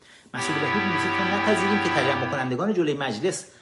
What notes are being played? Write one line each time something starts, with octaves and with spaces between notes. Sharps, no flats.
G2 B3 E4 G4 C#5 G5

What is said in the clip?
مسعود بهنود می تا نپذیریم که تجمع کنندگان جلوی مجلس